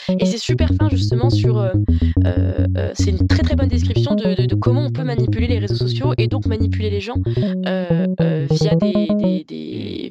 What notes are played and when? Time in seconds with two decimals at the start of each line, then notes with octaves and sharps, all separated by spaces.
0.09 F#3
0.22 F#3
0.49 B2
0.60 E2
0.70 F#2
0.81 G#2
0.92 F#2
1.01 G#2
1.12 B2
1.23 A#2
1.32 G#2
1.44 B2
1.54 A#2
1.74 G#2
1.88 E2
2.02 E2
2.17 F#2
2.37 F#2
2.58 F#2
2.99 F#2
3.09 E2
3.20 F#2
3.31 F#2
3.41 E2
3.52 E2
3.62 F#2
3.73 E2
3.83 F#2
3.96 A#2
4.10 G#3
4.25 F#3
4.39 B2
4.52 G#2
4.66 A#2
4.81 B2
4.87 A#2
4.98 D#3
5.07 C#3
5.18 B2
5.28 G#2
5.39 E2
5.49 F#2
5.59 G#2
5.70 A#2
5.81 B2
5.91 A#2
6.04 B2
6.18 A#2
6.32 G#2
6.46 F#2
6.60 F#2
7.15 F#2
7.26 A#2
7.37 B2
7.42 G#3
7.47 F#3
7.90 E3
7.99 F#3
8.20 E3
8.33 D#3
8.40 C#3
8.51 D#3
8.61 D#3
8.71 E3
8.82 G#3
8.95 G#3
9.09 G#3
9.24 F#3